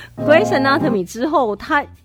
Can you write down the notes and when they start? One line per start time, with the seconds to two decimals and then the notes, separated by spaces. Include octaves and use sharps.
0.17 A#2 G#3 C4 D#5
0.28 F5
0.33 G5
0.48 G#5
0.64 G5
0.81 G3 C4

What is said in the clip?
《Grace Anatomy》之后，他